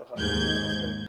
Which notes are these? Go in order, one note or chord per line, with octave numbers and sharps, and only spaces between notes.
D#2 G#2 G6 G#6